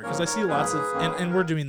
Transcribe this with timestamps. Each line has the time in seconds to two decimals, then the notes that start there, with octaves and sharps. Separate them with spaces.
0.03 G#2 F3 A#3 C#4 A#4 C#5
0.25 A#4 C#5
0.48 G#2 F3 A#3 C#4 G#4 B4
0.94 F#2 D#3 A#3 C#4
1.30 A#4